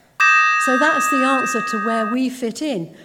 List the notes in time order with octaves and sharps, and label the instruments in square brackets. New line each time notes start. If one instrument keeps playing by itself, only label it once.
[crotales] D6 D#6 G6 G#6 A#6 E7